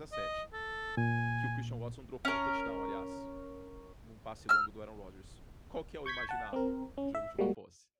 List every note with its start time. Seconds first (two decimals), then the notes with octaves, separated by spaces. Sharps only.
0.12 D#5
0.53 A4
0.97 A#2 G#5
2.25 C#4 A#4
4.49 E6 F6
6.06 C#6 G6 G#6 B6
6.29 F#5 A5
6.53 C4 A#4
6.97 C#4
7.15 E5
7.38 G3 G#3 A#3 F#4